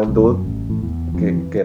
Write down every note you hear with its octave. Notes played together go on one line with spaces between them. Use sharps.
C2
F#2
A1
A2
E2
F2
E3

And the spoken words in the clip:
un dude que, que